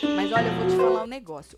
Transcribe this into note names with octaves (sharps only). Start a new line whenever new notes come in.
D4
E1 F3 A#6
F#4
B4 C5